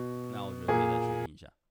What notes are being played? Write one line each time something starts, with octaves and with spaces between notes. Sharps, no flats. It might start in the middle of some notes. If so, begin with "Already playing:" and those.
Already playing: B2
A#2 G#4